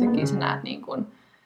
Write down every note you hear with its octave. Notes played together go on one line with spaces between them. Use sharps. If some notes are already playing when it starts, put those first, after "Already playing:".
G#3
B3
D3
D#3
C#3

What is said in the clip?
yhtäkkiä sä näet niin kuin,